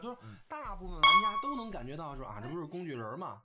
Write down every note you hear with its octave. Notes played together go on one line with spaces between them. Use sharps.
C#6